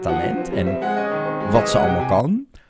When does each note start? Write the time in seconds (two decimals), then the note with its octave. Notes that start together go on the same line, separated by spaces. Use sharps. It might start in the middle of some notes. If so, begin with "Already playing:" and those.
Already playing: F#3
0.09 F3 F#5
0.23 F3
0.38 C4
0.52 G3
0.67 C4 E5
0.82 G#3 F#5
0.97 C#4 D#5
1.11 D#3
1.25 C4
1.40 G#3
1.55 E3 D#5
1.69 G#3
1.76 F#5
1.84 C3 G5
1.98 C3 G#5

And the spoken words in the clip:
talent en wat ze allemaal kan,